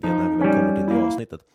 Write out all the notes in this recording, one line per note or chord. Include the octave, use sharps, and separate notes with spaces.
F3 D#4
G3 C#4
A#3 E4